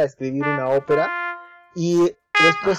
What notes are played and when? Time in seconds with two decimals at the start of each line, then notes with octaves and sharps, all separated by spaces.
0.41 D4
0.89 F4
2.35 G#4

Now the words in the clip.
a escribir una ópera. Y después